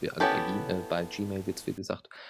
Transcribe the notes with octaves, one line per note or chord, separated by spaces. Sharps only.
B3 C#4 E4 G4 A4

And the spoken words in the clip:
Also bei, äh, bei Gmail wird es, wie gesagt,